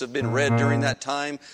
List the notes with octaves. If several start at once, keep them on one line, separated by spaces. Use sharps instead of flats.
A#2
A#2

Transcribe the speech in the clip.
have been read during that time.